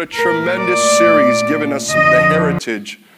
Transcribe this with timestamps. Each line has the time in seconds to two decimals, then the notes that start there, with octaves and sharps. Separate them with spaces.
0.15 A#2 A3 A#4
0.59 D5
1.91 F2 D3 F3 D#5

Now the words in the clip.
a tremendous series, giving us the heritage